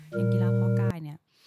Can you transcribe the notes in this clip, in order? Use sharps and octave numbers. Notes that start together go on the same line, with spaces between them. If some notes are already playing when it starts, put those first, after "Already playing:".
A#2 G3 A#4